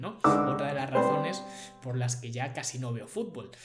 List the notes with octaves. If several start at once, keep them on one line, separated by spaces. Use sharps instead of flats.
C#2 D3 D#4 D6 E6
G3 B3 C4 C5